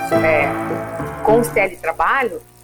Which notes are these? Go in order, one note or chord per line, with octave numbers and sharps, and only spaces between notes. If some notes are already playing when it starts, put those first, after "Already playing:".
Already playing: A1 G5
A2 E3 E5
A1
A2 E3
D2
D3